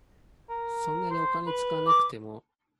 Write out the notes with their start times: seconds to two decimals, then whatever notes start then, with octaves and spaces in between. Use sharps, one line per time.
0.50 A#4
1.10 C5
1.47 B4
1.87 D6